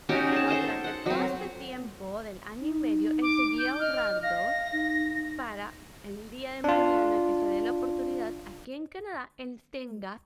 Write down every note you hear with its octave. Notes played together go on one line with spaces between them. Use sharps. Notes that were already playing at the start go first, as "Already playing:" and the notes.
C#4 D#4 F#4 G4
G#4 A5
A4 C5 A5 A#5
F#5
F#3 C4
D#4
D6
G6
D#5 F6
F5 A#6
D#4
D4 F4